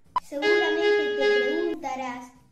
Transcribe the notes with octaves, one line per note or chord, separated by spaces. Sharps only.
G#4
G#4
G#4